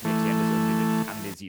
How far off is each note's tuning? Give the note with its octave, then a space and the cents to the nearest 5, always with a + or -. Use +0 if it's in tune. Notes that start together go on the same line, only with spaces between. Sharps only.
E3 +10 A3 +0